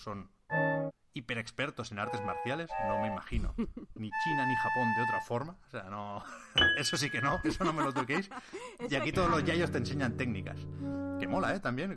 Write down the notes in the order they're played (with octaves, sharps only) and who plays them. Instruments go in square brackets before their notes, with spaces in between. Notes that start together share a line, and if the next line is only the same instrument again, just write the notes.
[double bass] D#3 C#4 [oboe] A5
[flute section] B4 G#5
C#5 D#5 G5 A5
[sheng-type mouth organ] A5
[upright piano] G#6 F#7
[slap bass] F#2 B2 [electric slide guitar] D3 F#3
[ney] C#4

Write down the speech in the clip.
son hiper expertos en artes marciales. No me imagino ni China ni Japón de otra forma. O sea, no. Eso sí que no. Eso no me lo toquéis. y aquí todos los yayos te enseñan técnicas. Que mola, ¿eh? También,